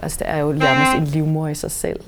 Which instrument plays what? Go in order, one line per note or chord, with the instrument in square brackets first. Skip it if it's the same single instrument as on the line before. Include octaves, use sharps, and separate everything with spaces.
[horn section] C4